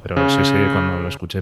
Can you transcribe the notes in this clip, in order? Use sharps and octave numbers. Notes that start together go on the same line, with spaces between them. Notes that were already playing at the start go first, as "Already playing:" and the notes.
C#3